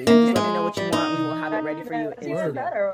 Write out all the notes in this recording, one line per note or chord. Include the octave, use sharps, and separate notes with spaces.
A#3
G#3
G3
D#4